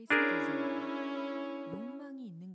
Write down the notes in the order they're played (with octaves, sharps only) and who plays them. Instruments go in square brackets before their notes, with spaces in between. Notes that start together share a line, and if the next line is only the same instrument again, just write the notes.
[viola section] C#4 E4 [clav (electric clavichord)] D4 G#4 A#4